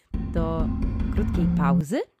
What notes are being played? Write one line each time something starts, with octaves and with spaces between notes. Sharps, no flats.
C4
B3
C4
C4
B3
A#3
F3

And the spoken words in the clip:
do krótkiej pauzy